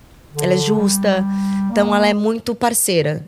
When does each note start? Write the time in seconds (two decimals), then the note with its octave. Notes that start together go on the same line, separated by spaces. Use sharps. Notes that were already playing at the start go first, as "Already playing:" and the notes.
0.33 D3
0.79 G3
1.71 A#3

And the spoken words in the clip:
ela é justa. Então, ela é muito parceira.